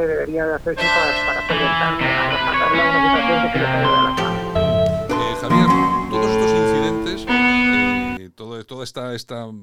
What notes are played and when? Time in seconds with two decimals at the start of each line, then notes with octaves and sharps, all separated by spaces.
0.78 D4 C5 E5
1.50 E3
2.01 C3
2.32 B4
2.54 C#5
2.75 C#4
3.15 A#3
3.55 C3
3.85 C6
4.17 A2 F3 G4
4.55 F2 G#2 C#3 A4 E5
5.09 D4 B4 C6
5.50 D#3 F3 A#3 C6
5.68 F#3 C#4 C6
6.12 A2
7.27 B3